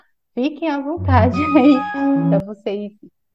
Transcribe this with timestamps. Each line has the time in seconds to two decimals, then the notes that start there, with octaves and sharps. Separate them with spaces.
0.97 F#2
1.19 F#3
1.34 D#6
1.75 G#5
1.94 C#4
2.16 E3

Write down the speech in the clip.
fiquem à vontade aí para vocês